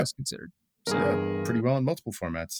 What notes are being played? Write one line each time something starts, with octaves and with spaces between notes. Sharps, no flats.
E2 G2 G#4 A#4